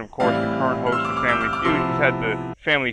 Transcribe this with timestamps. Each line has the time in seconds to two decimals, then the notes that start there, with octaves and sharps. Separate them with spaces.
0.20 A2 E3 G3 C4 E4 D5 F5
0.86 F6
0.92 C6 E6
1.05 D6 F6
1.16 D6 F6
1.28 E6 G6
1.41 D6 F6
1.53 D6 F6
1.65 C3 F3 B3 E4 C6 E6